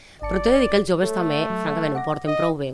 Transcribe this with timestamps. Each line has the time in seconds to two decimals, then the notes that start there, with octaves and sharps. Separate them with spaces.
0.22 G1 D5 A5 C#7
1.03 A3 A4 C#5
1.50 F#3
1.95 F#5 D6 A#6
2.27 D#5